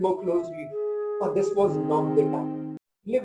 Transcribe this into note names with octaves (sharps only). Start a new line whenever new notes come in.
E5
G#4
D#3 C4